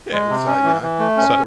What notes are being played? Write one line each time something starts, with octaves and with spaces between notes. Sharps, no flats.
G#3
C3
C#4
E3
E3
A3
C#4